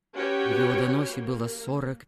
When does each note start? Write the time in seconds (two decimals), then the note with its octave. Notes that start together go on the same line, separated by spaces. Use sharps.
0.16 C#4 F#4 G4 B4 C#5 G5
1.10 A#3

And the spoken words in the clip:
В его доносе было сорок